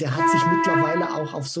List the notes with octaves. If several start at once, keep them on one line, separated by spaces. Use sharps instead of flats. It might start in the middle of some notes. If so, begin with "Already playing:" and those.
E4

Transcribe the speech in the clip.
der hat sich mittlerweile auch auf so